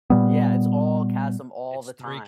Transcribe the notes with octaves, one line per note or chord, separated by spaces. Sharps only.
A#2 G3 B3